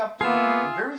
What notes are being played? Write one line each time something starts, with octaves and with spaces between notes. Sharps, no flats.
A#3 B3 F4 G#4 E5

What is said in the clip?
up to me and very